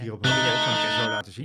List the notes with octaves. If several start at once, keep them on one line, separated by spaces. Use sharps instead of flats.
C3 A3 D#4 F#6 G7